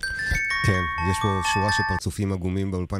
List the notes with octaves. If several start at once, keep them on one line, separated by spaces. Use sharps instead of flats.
G6
A6
G6
C#7
C#6 A#6
C#6
A5
D6
A5 A6
G6 A6